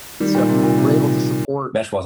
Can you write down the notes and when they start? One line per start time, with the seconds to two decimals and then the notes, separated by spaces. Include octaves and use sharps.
0.20 D#3 G3
0.35 A#2
0.49 C3
0.63 A#2
0.78 C3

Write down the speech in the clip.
So we're able to support mesh walls.